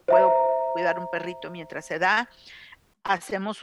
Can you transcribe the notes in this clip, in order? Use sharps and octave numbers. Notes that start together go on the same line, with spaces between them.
C5 E5 A#5